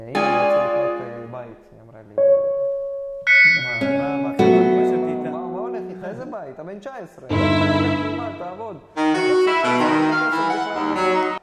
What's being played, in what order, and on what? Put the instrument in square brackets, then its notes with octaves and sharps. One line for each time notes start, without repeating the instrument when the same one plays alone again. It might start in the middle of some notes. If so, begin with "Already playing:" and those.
[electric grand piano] G#3 G#4 A6 [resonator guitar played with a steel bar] C#4 G5 G#5 [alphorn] F4 [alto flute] D5
[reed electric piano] C#5
[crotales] F#6 B6 C#7
[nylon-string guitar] C#4
F#3 A3 B3 F#4
[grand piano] G1 D#4 C6 [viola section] E4 E5
[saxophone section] D#3
F#4
E4
B2
D#3
F5
E3
F#5
D#2
F#3
D#4